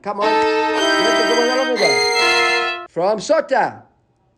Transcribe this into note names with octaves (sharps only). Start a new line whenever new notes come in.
D#4 A4
E4 G4 E5 G6
G#4 A#4 F#5 C7
F4 E5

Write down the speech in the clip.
Come on, we learned the Gemara not long ago from Sota